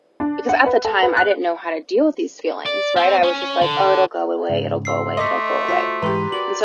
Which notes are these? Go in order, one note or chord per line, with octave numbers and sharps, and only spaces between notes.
D4
F#5
B4
A4
B4
F#6
D5
C4
C#4
D3
G#2 C#3
C6 E6 C7
A3 D#5 C6 D6 B6
F4 F#4 C5 B6
G#2 E3 G#3 G4 B4 A#5 C6
F#4 A#4 D5 F#7